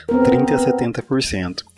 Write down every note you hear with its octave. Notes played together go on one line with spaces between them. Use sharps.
B3 C4 A#4